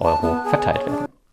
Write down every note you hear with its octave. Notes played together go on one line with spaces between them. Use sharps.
A5
B3
G#4
C#5
D4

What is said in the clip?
Euro verteilt werden.